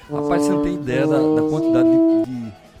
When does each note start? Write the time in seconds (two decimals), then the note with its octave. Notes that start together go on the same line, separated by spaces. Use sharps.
0.11 D3
0.89 D#3
1.56 E4